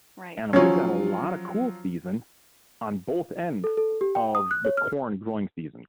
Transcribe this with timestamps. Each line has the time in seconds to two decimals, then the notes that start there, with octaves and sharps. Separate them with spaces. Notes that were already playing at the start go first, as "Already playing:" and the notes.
0.53 F3 F#3 C#4 F4 C#5
3.64 A4
3.77 A4
4.01 G4
4.15 G5
4.35 D#6
4.51 F#6
4.65 C#5
4.77 F6